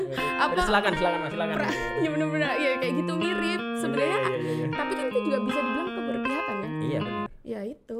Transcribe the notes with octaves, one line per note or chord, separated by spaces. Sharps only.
C4 F4 C5
G#3
D#4 A#4
G#3
F4 A#4
D#3
C4 F4 C5
F3
G#3 F4
A#3
G#4 C5
D#3
C4 D#4 A#4
G#3
C4 G#4 C5
A#3
G#4 C5
D#3
G#3 F4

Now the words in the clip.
Apa- Jadi silakan silakan mas silakan. Pra- Gitu. ya benar-benar ya kayak gitu mirip sebenarnya. iya, iya, iya, iya. tapi kan itu juga bisa dibilang keberpihakan kan? Iya benar ya itu.